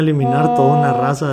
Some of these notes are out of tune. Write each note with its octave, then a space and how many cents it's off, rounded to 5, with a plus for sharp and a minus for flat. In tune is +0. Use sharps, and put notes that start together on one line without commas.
B3 -40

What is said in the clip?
eliminar toda una raza